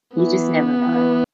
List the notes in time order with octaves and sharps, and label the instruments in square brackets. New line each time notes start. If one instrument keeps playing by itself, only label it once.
[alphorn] E3 [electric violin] B3
[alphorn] E3